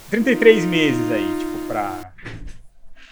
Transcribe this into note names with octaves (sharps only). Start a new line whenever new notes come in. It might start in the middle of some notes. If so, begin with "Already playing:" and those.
D#4 F4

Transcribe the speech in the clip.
33 meses aí, tipo, pra,